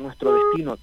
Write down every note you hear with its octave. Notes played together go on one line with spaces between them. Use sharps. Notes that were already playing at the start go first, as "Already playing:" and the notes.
G#4